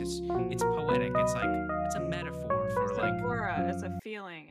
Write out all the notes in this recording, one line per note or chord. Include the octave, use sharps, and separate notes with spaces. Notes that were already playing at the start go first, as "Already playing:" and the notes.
Already playing: C#2 C#3 F3 F4
F4
B1 A#2 F3 F#4
A#4
C#2 B2 F#3 B4
D#5
D#2 D#3 F#3 F5
D#5
D#2 C#3 F3 D#5
B4
A#1 G#2 F#3 C#5
B4
A#1 G#2 F3 F5
F#2 F3